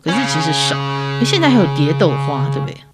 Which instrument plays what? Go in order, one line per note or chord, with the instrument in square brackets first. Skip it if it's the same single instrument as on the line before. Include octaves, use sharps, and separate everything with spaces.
[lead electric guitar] C#3 C#4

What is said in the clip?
可是其实少。哎，现在还有蝶豆花，对不对？